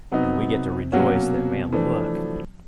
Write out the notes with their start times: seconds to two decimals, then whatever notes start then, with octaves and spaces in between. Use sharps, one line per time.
0.12 C3 F#3 B3 D#4
0.52 C3
0.92 B2 F#3 A#3 C#4 F#4
1.33 C3
1.72 E3 F3 A3 D4
2.13 F#3